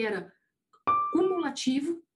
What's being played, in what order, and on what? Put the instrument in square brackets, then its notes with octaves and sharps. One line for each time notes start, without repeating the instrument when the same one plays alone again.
[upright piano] D6